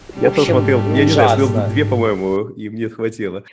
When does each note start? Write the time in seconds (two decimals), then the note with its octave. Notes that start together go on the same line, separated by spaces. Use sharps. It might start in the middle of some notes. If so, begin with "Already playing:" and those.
0.14 G3 A3
0.49 G#2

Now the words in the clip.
Я тоже смотрел, ужасно. я не знаю, смотрел две, по-моему, и мне хватило.